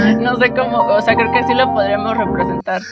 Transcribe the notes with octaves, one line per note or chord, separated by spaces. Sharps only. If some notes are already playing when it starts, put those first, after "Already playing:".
Already playing: D2 C3 A#3 D5
D5
F5
D5
A#5
F2 C3 A#3 G5
A#5
G5
A#5
G5
A#5
G5
F5
A#5
D2 C3 G3 A#3 G5
A#5